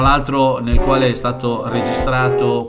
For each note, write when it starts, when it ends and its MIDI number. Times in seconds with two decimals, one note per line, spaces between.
0.76 1.03 54
0.76 1.03 55
0.76 1.03 62
1.09 1.62 48
1.69 2.03 43
1.69 2.03 53
1.69 2.03 57
1.69 2.03 59
1.69 2.03 60
1.69 2.03 62
2.19 2.55 38
2.19 2.55 47
2.19 2.55 66
2.19 2.55 68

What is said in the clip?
l'altro nel quale è stato registrato